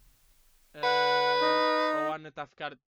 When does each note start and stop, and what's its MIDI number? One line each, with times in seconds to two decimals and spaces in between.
0.83 1.92 71
0.83 1.31 78
1.41 2.08 63